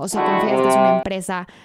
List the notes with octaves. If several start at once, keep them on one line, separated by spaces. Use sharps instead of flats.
D3 D#3 G#3 A3 E4 F#4
C3